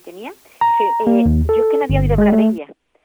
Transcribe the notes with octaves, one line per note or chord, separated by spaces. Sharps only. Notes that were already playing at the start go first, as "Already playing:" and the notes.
A#5
A#3
D#2
A4
G1
G#3
A3